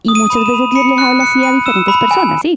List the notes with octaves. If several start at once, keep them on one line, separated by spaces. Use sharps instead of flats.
D#6
D#7
B5
E7
D#7
B5
D#7
B5 C#7
F#6 C#7
F#6 C#7
B5 D#7
E6 E7
B5
G#5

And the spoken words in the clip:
Y muchas veces Dios les habla así a diferentes personas, ¿sí?